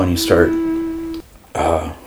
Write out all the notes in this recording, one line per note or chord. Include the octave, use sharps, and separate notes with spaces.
E4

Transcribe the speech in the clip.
And he started uh,